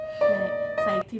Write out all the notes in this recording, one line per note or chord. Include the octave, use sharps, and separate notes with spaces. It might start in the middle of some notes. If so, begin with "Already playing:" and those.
Already playing: D#5
D5
D#5